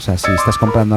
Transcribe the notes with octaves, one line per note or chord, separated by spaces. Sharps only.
D5 D#5 E6 G#6 A6 C#7
C6 D6 D#6
D6
A#4 B5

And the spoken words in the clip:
sea, si estás comprando